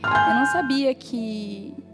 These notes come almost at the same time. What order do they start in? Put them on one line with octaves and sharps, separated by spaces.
F6 C6 G#5 G6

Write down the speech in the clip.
Eu não sabia que.